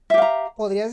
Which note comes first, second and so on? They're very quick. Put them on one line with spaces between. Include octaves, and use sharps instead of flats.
E5 G4 F5 A#5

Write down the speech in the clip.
podrías